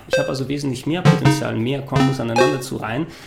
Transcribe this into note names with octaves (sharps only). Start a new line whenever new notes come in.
C5
D3 D#3 F3
C#3 D#4
C#3 C4
F#4 C5 G#5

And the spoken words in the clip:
Ich habe also wesentlich mehr Potenzial, mehr Kombos aneinander zu reihen